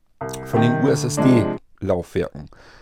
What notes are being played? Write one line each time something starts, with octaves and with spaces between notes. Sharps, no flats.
C2
C3 D#3
D2
C3 F3 G#3 D4